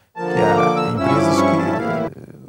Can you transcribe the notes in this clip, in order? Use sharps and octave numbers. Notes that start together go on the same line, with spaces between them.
D3 F3 A#3 A5
A#5
D6
E6
G2 F3 C#4 E4 E6
C#6
D6
C#6
A5
E5
A2 E3 A#3 E4 F5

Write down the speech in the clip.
Que há empresas que, eh,